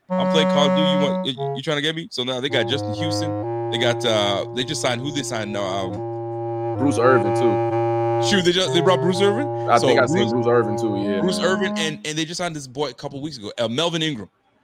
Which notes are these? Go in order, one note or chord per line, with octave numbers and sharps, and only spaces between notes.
F#3
F#3
C#3
A#2
G#2
G#2
A#2
A#2
A#2
G#2
A#2
G#2
A#2
A#2
A#2
C3
C#3
C3
A#2
A#2
G#3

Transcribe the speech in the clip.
I'm playing Call of Duty. You want? You you trying to get me?" So now they got Justin Houston. They got. uh They just signed. Who they signed? Um, Bruce Irvin too. Shoot, they just they brought Bruce Irvin. I So think I seen Bruce- Bruce Irvin too. Yeah, Bruce man. Irvin, and and they just signed this boy a couple weeks ago, uh, Melvin Ingram.